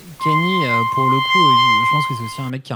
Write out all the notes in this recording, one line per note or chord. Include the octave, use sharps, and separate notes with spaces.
C6
C6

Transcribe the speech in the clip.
Kenny- Kenny, euh, pour le coup, je, pense que c'est aussi un mec qui est